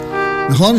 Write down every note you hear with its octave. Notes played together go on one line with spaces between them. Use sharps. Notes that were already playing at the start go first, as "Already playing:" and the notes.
Already playing: B2 D#3
G4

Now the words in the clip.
נכון?